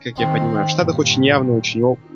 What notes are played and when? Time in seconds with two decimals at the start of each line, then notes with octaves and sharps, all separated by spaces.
0.16 D#3 C4
0.75 G2 A#2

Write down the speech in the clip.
как я понимаю, в Штатах очень явно, очень,